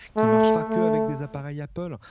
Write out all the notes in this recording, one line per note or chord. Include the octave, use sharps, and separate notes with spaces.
A3
A3